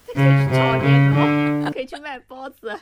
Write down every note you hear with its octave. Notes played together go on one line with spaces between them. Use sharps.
C#3
C3
C#3
D3